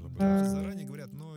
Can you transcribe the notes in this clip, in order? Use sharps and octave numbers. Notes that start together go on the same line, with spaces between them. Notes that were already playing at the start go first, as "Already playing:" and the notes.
G3